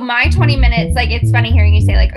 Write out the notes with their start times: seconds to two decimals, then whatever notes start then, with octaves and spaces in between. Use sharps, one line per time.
0.24 D#2
0.37 A#2
0.57 A#1
0.77 E3
0.89 D2
1.22 A2
1.50 E2
1.80 G2
1.92 A#1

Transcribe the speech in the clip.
my 20 minutes like it's funny hearing you say like